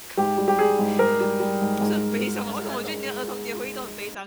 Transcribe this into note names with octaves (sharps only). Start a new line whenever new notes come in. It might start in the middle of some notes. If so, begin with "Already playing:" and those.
G#2 G4
G3
G4
G3 G#4
G#2
G#2 A#4
G3
G3
G#2
G#2